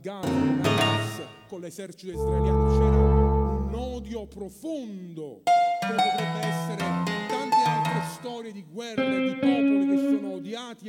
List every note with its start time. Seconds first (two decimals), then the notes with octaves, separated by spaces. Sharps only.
0.23 F#1 D3 D#3 F#3 C4
0.41 D3
0.64 A2 G#4 D5 D#5 A#5
0.78 A2 G#3 F#5 A#5
2.16 C#2 A4
5.47 F5
5.82 G3
5.98 F#5
6.18 E3
6.43 E3
6.80 F2
7.07 G#3
7.29 A4
7.52 A5
7.65 D#3
7.85 E2
8.98 C4
9.43 C#4